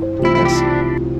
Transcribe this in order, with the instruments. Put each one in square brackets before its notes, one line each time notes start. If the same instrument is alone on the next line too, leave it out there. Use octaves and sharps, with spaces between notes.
[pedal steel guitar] E4
E4
G4
D4